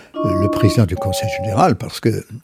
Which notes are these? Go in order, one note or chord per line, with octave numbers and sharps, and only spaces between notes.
D4 E4 F4 D#5 C#6
C#5 G5